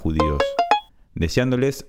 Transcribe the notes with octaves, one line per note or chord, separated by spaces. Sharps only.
C5
C#5
F5
G#5